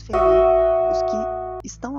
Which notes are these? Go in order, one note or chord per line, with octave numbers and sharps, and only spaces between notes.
F#4 D#5 E5